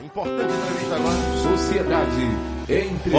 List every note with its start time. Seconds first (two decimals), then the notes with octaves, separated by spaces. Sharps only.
0.25 C3 C4
0.40 E3 F#4
0.49 E4
0.61 G3
0.73 C4
0.79 C3
0.97 C3 B3
1.15 G3
1.21 B3
1.32 G3
1.44 E4
1.51 G3
1.69 F#3 F#4
1.86 B2 D#4
1.92 E4
2.04 B2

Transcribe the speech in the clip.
Importante entrevista agora. Sociedade Entrevista.